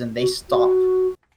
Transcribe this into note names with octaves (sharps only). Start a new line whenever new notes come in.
F#4
F#4